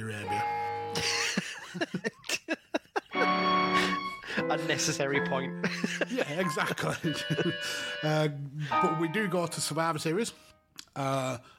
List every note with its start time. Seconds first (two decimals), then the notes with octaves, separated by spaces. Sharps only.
0.24 A#4 G#5
3.15 F#3 D4 F#4 C#6
4.37 E3 C4 B4
5.13 F3 A4 B5 G#6
6.39 C6 G#6
7.05 B4 C#5 D5
8.71 D#4 D#5 G5 A5 A#5 D#6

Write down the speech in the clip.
Arabia. Unnecessary point. yeah, exactly. uh, but we do go to Survivor Series, uh,